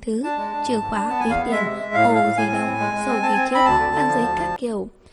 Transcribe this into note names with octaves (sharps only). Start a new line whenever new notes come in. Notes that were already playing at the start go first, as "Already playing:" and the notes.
D4 A5
G#3
D4
G#2
G#2
D4
B3 A5
E2 G#5
F5
B3
G#3 E5
C3
G#3
A2 F5
A2
F5
A2
A2 G#5
C4
A2
G#3
G#3
C4
C4 A5
C4 G#5
C4 B5
D2 A5
D3
D3
F3
D2
F3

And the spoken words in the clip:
thứ, chìa khóa, ví tiền, ô di động, sổ ghi chép, khăn giấy các kiểu.